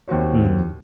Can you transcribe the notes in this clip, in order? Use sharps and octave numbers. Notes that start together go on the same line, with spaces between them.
D#2 C4 F#4 C#5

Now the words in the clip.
うん。